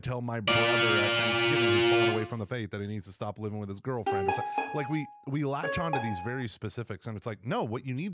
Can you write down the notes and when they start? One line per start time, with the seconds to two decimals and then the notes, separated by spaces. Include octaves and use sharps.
0.48 F4 D5
4.06 G4
4.28 G#5
4.58 G#5
5.63 C#5
5.93 G#5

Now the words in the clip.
tell my brother at Thanksgiving who's fallen away from the faith that he needs to stop living with his girlfriend or so? Like we we latch onto these very specifics, and it's like, no, what you need